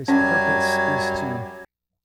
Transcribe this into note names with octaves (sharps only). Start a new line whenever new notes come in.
F#2 F#3 G3 C#4 G#6